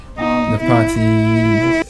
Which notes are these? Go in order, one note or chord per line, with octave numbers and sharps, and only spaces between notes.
D#4
E4
E4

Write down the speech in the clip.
Um, the party.